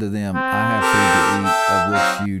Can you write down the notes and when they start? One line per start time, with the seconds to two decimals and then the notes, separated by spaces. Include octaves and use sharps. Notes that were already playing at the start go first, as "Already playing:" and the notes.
0.35 C4
0.80 G4 A4 A#4
1.44 A4 E5 G5
1.92 F#3 C4 D#4 F5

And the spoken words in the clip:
to them, I have food to eat of which you